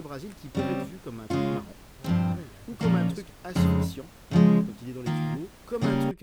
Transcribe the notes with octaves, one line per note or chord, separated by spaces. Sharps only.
C#3 G3 C4
C#3 G#3 C#4 F4
G2 F3 C4
A#2 F3 A#3 C#4
F2 C#3 G#3 D#4
C#3 F3 G#3
D#3 A#3 F4
C#3 G3 A#3 C#4 G4